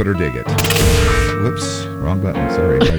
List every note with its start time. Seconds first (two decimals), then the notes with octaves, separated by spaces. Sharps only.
0.14 E4 E5
0.45 G2 D3 E3 A3 A#3
1.07 D6 E6 G6 A#6 C#7 D7
1.61 C#4
2.34 F#3 A3 A#3 C4 C#4 F4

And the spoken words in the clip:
it or dig it. Whoops, wrong button. Sorry, my